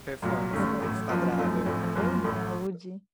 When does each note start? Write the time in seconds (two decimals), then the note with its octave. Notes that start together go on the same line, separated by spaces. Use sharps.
0.22 C2 A#2 F#3
0.51 D#2 D#3 A3 C#4
0.80 A1 A2 A3
1.09 F#1 F#2 F3 A#3 C#4
1.38 F#2 F3 A3 C4 D#4
1.66 A#1 A2 A3 C4
1.95 F#1 F#2 F3 A#3
2.24 A1 A2 A3